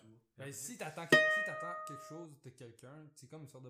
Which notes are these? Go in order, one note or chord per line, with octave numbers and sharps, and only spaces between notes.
D#5